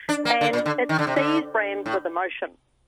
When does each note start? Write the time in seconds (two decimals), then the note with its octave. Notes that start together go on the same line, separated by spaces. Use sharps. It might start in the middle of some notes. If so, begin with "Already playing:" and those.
0.09 D4
0.25 A#3
0.41 D3
0.53 A#2
0.66 D3
0.89 D#3
0.99 D3
1.07 C3
1.16 D3
1.86 A2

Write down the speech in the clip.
And it sees brands with emotion.